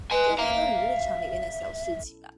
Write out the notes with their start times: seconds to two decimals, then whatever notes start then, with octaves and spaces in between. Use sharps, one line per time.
0.11 B4 D#5 G#5
0.39 E5 F5 A#5